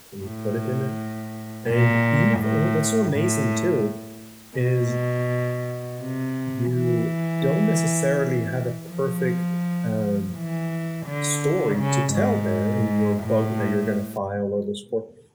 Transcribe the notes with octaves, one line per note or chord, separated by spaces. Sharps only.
A2
A#2
A2
A2
B2
C3
E3
F3
E3
D3
C#3
G#2
A2